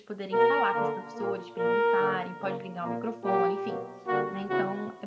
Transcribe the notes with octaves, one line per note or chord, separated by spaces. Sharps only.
B2 A#3 A#4
D3 A#3
A#2 A#3
A#2 A#3 A#4
D3 A#3
C#3 F#3 A#3
A#2 A#3
A#2 G3 A#3 G4
B2 F#3 A#3
D3 G3 A#3 F#4
C#3 E3 B3 F#4